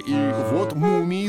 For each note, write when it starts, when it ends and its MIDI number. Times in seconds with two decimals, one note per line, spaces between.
0.09 0.70 45
0.83 0.99 68